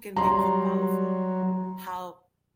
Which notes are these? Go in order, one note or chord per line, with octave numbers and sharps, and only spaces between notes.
F#3 G3 A#5 C6